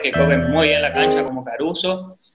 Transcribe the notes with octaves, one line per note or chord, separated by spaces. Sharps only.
E2 D5 E5 G6
D#3 C4 G#4 G5